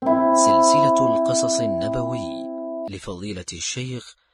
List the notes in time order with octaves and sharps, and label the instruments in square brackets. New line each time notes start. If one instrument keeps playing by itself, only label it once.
[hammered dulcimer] C4 E4